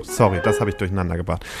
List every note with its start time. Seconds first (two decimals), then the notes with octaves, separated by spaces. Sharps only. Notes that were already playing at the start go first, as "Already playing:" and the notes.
0.08 F#4
0.17 E4
0.26 F4
0.35 C5
0.44 G#4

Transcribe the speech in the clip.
sorry, das habe ich durcheinander gebracht.